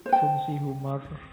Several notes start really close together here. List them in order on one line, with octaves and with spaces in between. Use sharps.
C5 B4 G5 A5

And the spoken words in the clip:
fungsi humor